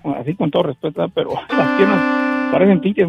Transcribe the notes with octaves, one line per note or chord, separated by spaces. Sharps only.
C4 D4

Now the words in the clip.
así con todo respeto, pero las piernas parecen pinches